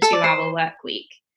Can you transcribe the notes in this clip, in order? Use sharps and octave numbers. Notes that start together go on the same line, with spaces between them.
A4
D5
C5